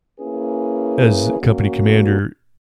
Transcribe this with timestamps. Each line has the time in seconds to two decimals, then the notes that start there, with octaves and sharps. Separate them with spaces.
0.18 A#3 C#4 E4 G#4 B4
1.38 A#3 C#4 F#4